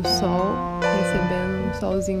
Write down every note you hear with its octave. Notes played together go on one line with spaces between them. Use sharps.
F3 F#5
B4 D5 A5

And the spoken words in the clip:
o sol, recebendo um solzinho